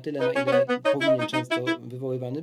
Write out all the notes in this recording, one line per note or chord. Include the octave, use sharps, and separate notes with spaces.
D#4 B4
C#4
C#4
B3 C#5
B3
D#4 C#5
E4
D#5
D#4
D#4
E4
E4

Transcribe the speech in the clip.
tyle, na ile powinien często wywoływany